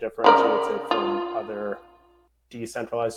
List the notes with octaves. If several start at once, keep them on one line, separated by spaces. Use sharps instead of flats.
C#3 A#4 D5
F4